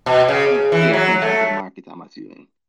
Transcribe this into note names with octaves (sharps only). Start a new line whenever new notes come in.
B2
C#3
E3
F#3
A3